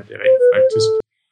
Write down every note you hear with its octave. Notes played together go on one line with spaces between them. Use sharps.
C5
B4
C5
A4